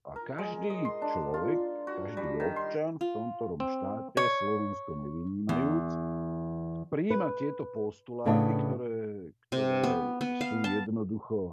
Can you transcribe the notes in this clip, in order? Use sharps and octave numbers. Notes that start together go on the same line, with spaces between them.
A#4
G#3
D#5
C6
D4
F4
F#4
G3
D#3
C6
F4
C4
C#5
E2
B4
A2 C#3 B3 D4
C3
B3
B3
F5
A5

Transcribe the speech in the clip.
A každý človek, každý občan v tomto štáte, Slovensko nevynímajúc, príjima tieto postuláty, ktoré, ktoré sú jednoducho